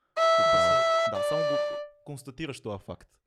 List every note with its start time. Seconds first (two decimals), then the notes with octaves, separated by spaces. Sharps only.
0.18 E5
1.16 D5